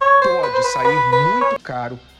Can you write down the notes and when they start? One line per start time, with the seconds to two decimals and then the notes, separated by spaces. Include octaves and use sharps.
0.01 C#5
0.21 C5
0.43 B4
0.54 C5
0.64 B4
0.84 B4
1.12 B4
1.41 C#5